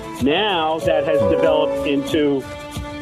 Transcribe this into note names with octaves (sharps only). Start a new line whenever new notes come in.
E5
C#5
D5
C#5
B4
C#4